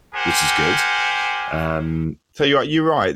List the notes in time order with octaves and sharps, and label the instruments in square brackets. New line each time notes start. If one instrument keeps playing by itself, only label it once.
[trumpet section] G4 A#4 C5 F#5 G#5